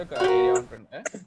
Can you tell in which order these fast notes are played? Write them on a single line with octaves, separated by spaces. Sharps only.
F5 F#4 G4 A#4